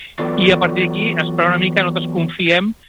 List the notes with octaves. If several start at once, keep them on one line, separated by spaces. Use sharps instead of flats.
E3 F#3 B3 F4 A4 D5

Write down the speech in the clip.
i a partir d'aquí esperar una mica, nosaltres confiem